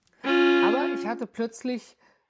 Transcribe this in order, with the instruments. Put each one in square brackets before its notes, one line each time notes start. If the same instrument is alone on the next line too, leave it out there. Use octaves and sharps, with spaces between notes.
[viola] C#4 F4